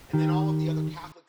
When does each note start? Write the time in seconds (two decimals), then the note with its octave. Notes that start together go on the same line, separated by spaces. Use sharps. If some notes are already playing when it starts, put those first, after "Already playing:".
0.13 D#3 G4